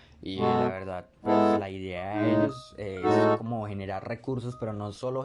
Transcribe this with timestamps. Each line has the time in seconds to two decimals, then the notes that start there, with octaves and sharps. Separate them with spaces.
0.36 B2 G#3 B3 F#4 A4
1.25 G#3 B3 E4 A4
2.14 A2 G#3 D#4
3.03 A2 G#3 D#4 F#4 A4